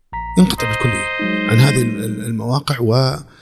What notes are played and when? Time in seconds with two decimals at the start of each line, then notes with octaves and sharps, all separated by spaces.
0.12 A#1 A#5 B6
0.58 C5 D#5 A#5
1.19 F#3 G#3 D#4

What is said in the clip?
ينقطع بالكلية عن هذه المواقع و